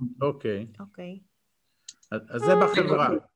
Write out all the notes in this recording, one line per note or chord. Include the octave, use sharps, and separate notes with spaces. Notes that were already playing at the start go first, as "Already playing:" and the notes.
G#4